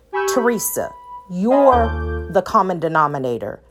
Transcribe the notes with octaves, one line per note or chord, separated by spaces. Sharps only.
G4 G#5 B5 C#6 E6 G6
B5
C5 D#5 F5 G#5 A5 B5
D#2 C#4 F4 A4 D6 G6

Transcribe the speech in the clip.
Teresa, you're the common denominator.